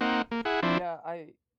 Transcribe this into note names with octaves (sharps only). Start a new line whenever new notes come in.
A#3 C4 D#4 F#5
A#3
E4 G#4 F#5
F3 C4 D4 E4